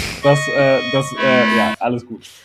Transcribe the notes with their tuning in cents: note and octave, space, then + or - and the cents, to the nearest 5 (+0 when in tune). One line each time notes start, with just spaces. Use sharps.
D#5 +0 C#6 +0
A3 -25 E4 +5